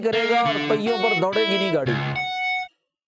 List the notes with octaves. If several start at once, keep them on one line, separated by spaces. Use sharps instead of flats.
A#3
D3
F#4
E4
C#2
F#5